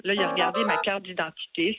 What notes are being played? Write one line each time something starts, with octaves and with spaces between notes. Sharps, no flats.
A#3 C4 C#4 C#5 D5 G5
B3 D#4 G4 B4 G#5 D6
C5 D5 D#6 E6
A#4 B4 E5 G#5 A5 D#6